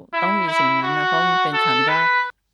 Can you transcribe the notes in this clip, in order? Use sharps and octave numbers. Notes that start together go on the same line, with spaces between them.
E4
E4
F#4
A4
B4